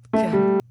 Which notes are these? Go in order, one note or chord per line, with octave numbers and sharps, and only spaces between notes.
A3
G3